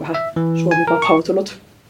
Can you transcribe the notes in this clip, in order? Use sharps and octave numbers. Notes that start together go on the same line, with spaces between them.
E5
E3
G#5
A#4
C#6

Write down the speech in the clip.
vähän Suomi vapautunut.